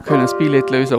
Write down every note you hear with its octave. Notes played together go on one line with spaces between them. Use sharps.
F4 G4 D5 D#5